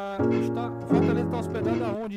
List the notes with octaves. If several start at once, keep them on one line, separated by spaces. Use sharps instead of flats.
A#2 A#3 C#4 G#4
F#2 E3 G#3 C#4
A#2 A#3 E4